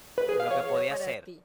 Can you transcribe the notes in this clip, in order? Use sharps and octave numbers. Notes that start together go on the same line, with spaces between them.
B4
G#4
F5
C#5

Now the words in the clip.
lo, De lo que podía ser, ti.